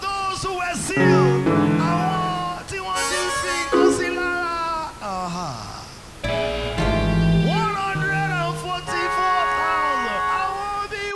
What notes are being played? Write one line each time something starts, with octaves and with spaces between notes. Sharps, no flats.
C#3 F#3
G#2 D3 E3
C#4 A#4
D5
C#5
C#4
C#4 F4 G#4 B4
A#1 E4 G#4 D5
G#1 D#3 E3 G#3 A3 F4 G4
D#3
G#4 C#5 F#5 A#5